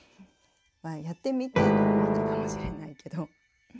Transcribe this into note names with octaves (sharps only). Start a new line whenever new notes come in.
G#1 G#3 A3 E4 G4 B4